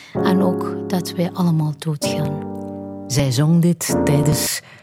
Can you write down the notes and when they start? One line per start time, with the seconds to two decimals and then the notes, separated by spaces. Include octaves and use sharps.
0.15 G#2 F3 G#3 C#4 F#4
2.01 G2 D3 G3 A#3 D4
3.89 F2 C#3 F3 A#3 D4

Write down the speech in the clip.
En ook dat wij allemaal doodgaan. Zij zong dit tijdens